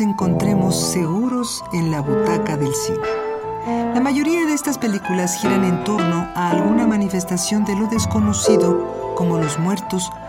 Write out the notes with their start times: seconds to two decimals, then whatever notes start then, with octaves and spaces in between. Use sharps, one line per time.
0.21 E2 C3 D#3
2.06 G#3 A4
2.51 A4
3.65 A#3
5.05 G#5
5.45 B2
5.98 E4
6.51 G#3 D4 D#4
7.96 F2 G#2 C#6
8.44 F4 G4 A4 B4 C5 E5